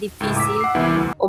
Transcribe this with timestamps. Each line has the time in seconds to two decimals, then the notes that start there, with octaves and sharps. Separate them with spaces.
0.20 C#2 A2
0.36 A#5 D6 E6 B6
0.61 F#5 C7
0.75 C2 E3 B3 E4
0.96 D2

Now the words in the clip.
difícil, o